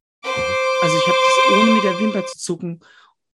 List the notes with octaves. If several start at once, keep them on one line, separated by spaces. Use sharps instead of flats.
C5 D6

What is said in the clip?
Mhm. Also ich habe das ohne mit der Wimper zu zucken